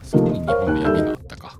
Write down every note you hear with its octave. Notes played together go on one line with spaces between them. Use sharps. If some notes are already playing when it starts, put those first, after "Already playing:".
C3 F3 A3 A#3 D#4 A4
D#5
A#4 C5 C#5 F5 C#6 F6
D#2 F#6
D#2 G3 A4 E5 E6 G6
D#4 F#4 G#4